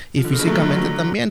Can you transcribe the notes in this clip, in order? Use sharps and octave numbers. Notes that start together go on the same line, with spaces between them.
F3
D3
C#3
B2 D3
F#3 A3
F#3 A3
D3 F#3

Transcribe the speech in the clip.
y físicamente también.